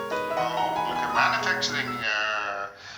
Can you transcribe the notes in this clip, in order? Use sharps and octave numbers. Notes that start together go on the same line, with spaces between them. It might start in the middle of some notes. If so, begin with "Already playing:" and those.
Already playing: B2 G#3 A#4 C#5
D#4 B4 D#5
E5
E3 D#5 F#5
F#5 A#5
D#4
G#5 B5
B3
G#5 B5
D#6
B2 A#5 C#6
G#3
B2
E6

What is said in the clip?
இப்போ உங்களுக்கு மேனுஃபேக்சரிங்